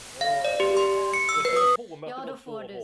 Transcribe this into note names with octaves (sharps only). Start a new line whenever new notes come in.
F5
D5
G4
C6
C#7
E6
B4
D#6